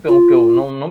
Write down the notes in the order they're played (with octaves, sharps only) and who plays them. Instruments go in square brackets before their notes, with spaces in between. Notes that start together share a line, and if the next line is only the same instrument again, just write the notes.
[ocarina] F4